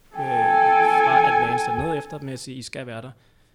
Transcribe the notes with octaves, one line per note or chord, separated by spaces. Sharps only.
A4 G5 G#5